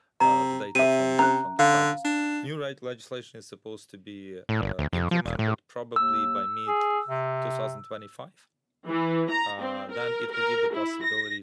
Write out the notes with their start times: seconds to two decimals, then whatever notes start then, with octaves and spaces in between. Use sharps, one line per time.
0.20 C3 A#5
0.75 C3 E5 D#7
1.19 C#4 A#5 F#6
1.59 D3 F5
2.04 D4
4.49 A2
4.62 G1
4.79 D2
4.93 F2
5.11 F3
5.26 E1
5.39 A2
5.96 D#2 E6
6.68 G#4
7.08 C3
8.87 E3
9.30 A#5
9.61 C4
9.91 A#4
10.31 A#4
10.74 E4
11.03 A#6